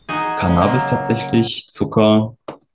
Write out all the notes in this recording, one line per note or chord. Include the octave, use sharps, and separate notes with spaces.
D#4 F#4 G#4
C#3 G#3
F#3 A#3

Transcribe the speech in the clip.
Cannabis tatsächlich, Zucker,